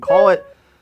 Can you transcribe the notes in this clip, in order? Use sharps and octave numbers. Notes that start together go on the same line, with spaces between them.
C#5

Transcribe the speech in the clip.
call it